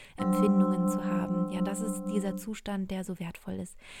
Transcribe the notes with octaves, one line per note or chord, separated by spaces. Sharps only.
F#3 G3 D4 C5 C6 E6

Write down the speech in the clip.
Empfindungen zu haben. Ja, das ist dieser Zustand, der so wertvoll ist.